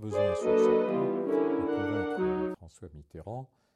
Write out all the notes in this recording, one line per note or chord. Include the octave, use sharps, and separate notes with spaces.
G#4 C5 D5
F#3 A#3 D4 A4 B4 D#5
E3 G3 B3 F4
D3 C#4 E4 A#4
D4 A#4 F#5
F#3 D#4 C#5